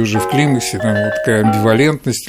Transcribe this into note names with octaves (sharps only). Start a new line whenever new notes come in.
F#4 A#4 C#5 G#5
F#5
F5
D#5
C#5
D#5
C#5
D#5
C#4 G#4 B4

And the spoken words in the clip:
уже в климаксе, там вот такая амбивалентность